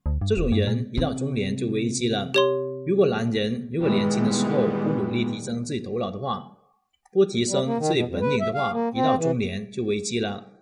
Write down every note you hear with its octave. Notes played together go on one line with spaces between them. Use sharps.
D2
G2
D#1
G2
A#2
C3
G4 C#5 C6
A#2 D#3 E3 G3 G#3 B3
G3
A#3
D#3
B2
F2
B4
E5
F5
A#3
C4
E3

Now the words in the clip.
这种人一到中年就危机了。如果男人如果年轻的时候不努力提升自己头脑的话，不提升自己本领的话，一到中年就危机了。